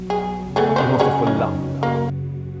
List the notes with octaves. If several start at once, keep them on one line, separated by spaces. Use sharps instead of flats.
G#4
A3 B3 G#4
B3 D4 C5
C#4 F#4 G#4
D#3 C#4
A#3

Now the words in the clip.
vi måste få landa.